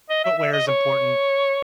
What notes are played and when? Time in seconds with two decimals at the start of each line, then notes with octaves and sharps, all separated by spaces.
0.10 D#5
0.25 E5
0.39 E5
0.53 D#5
0.68 C#5